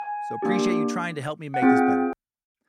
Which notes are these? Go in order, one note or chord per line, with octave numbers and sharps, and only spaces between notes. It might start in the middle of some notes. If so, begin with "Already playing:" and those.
Already playing: G#5
A#3 D4 G4
F#5
C4 F4 G#4 G5